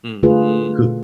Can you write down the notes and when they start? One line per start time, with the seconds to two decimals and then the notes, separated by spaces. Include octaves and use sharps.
0.23 D3 A3 F4 G#4 B4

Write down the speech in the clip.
อ